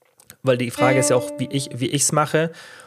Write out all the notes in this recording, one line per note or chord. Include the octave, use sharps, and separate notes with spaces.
D4